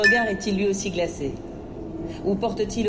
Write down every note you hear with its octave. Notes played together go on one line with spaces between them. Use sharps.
A6 D#7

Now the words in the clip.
regard est-il lui aussi glacé? Ou porte-t-il